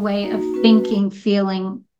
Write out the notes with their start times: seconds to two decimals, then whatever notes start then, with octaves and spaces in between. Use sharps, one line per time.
0.23 A#3 D#4 F#4
0.53 A#3 C#4 F#4 B4
0.84 A3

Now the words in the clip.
way of thinking, feeling,